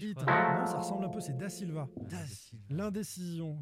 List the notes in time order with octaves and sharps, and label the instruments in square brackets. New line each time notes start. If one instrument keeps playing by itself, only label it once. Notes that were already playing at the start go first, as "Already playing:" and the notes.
[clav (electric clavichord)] F3 F#3 G#3 A3 E4 F#4